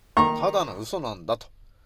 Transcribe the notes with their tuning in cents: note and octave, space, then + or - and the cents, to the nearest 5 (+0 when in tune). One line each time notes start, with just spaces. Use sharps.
D#3 +0 A#5 +0 C#6 -35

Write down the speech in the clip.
ただの嘘なんだと、